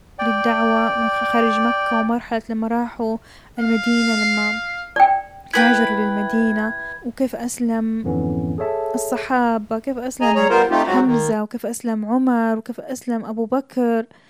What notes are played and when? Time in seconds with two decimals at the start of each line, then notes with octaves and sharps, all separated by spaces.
0.19 D5 G5
3.60 F5
4.96 D5 G5
5.54 E4 B4 G5 G#6
8.04 F2 G#2 D3 E3 B3 C#4
8.58 G#4 A4 C#5 E5 A5
10.21 G#4 D#5 G#5 A#5
10.35 G3 G#4 C#5 A#5
10.50 G3 B3 F4 A#4 C5
10.71 A3 C4 D#4 F4 G4
10.87 G#2 F#3 C4 F#4
11.07 D#3 A#3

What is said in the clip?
للدعوة من خارج مكة ومرحلة لما راحوا المدينة لما هاجروا للمدينة وكيف أسلم الصحابة كيف أسلم حمزة وكيف أسلم عمر وكيف أسلم أبو بكر.